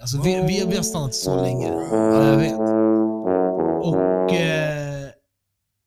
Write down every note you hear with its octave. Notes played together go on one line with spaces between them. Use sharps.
F#3
A3
F#2
E2
A2
A2
F#2
E2
F#2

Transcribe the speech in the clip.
Alltså, vi, vi, vi har stannat så länge. Ja, jag vet. Och... Eh,